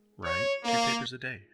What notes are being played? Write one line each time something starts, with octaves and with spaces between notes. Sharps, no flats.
C#5
A#3